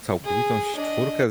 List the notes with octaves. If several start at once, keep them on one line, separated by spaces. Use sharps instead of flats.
G#4
D4 D#5